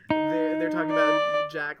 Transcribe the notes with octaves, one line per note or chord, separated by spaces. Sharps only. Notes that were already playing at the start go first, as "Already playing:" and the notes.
D#4
D5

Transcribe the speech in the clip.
they're they're talking about Jack.